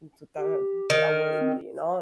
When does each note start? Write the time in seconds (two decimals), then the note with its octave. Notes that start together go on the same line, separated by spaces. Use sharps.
0.37 G4
0.90 D#3 F6
1.41 C4